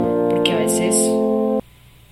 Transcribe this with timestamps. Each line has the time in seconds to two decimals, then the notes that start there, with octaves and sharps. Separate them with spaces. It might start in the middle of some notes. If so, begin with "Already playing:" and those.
Already playing: A#2 F3 A#3 D4
0.48 A3 C4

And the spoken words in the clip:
Porque a veces